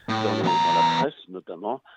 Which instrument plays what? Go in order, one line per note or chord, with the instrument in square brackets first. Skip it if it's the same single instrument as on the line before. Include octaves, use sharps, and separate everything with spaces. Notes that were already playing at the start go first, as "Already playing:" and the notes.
[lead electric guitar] A2
E2 A#5